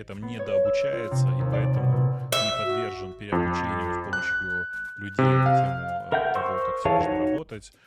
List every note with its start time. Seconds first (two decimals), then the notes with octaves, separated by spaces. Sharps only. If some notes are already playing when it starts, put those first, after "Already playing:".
0.22 B3
0.39 C#5
0.65 E6
0.93 F4
1.11 C3
1.40 D#2
1.53 D5
1.76 B2
1.92 A#2
2.32 E5
2.65 F#4
3.32 F2
4.13 F#6
5.19 C3
5.46 F5
6.12 A#4 E5 F#5 G5 G6
6.35 A#4 C5 C6 C#6 E6
6.85 E3 G#4 C#5 F5 A5
7.01 D#4 F#4 C#5